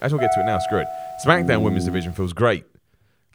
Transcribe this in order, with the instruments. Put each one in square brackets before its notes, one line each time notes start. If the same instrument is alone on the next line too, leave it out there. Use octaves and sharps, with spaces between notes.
[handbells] E5 F#5
[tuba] F2